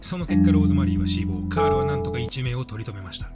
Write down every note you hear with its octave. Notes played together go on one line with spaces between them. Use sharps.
F2 F3 G3 D4
A4 E5 G#5 D6 E6